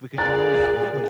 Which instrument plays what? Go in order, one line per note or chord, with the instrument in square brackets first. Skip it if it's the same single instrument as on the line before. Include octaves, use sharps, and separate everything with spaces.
[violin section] F4 A#4 D5 [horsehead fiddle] G#4 [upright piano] A#5 F#6 A6